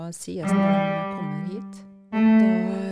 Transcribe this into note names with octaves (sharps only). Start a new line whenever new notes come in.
G3
A3